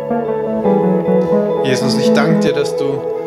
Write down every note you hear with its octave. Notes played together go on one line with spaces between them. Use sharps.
A#3
A3
A3
G3
F#3
F#3
G#3
G#3
A3
A3
G#3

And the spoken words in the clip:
Jesus, ich danke dir, dass du,